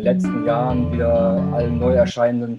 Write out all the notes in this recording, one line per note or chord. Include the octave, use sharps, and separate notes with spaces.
F#3
D4
D3
E2
E3
F#2
D3
E2
F#3